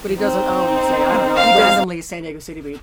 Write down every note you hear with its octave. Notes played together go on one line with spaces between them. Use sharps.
C4 D#4
F5